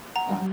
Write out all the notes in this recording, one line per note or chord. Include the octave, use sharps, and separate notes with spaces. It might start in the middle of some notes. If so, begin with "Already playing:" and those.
F#5 A#5